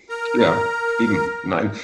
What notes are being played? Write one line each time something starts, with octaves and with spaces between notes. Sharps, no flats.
A#4 A#5